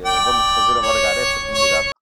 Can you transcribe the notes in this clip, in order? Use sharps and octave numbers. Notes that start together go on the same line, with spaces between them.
D5 G5
C#5
C#5